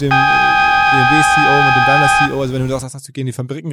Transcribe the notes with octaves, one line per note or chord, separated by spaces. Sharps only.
G5 G#5 D#6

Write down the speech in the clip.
dem äh, BMW-CEO, mit dem Daimler-CEO, also wenn du sagst, du gehen in die Fabriken